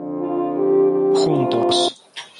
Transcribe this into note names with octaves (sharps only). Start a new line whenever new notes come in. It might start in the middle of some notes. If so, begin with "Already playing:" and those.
Already playing: F2 D3 F3
F4
G4
G4
D2 C3 G3 F4